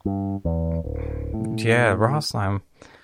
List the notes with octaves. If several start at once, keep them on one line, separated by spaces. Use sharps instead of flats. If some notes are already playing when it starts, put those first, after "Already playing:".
G2
E2
D1
A2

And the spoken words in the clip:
yeah, last time,